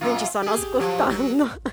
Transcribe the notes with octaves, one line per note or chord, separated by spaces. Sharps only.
F#2 A#2 F4
G4 G#4
F3 F#3 G4
F#3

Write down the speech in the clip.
quindi ci stanno ascoltando